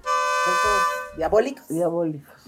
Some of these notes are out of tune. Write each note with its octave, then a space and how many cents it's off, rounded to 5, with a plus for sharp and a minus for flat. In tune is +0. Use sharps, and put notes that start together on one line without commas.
B4 +45 D5 +0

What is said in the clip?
juegos diabólicos, Diabólicos.